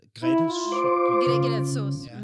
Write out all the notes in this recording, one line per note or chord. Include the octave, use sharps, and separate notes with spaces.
E4
F4
C5 D6
C#3